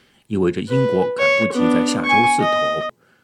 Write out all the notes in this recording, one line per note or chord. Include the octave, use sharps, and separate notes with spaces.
B4
C#5
B3 D4
G#5 C#6
D#5